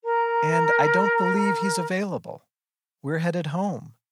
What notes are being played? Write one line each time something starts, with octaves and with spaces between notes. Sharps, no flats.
A#4 A#5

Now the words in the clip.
And I don't believe he's available. We're headed home,